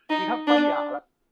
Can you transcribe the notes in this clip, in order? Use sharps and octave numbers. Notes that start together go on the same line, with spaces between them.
D#4
D4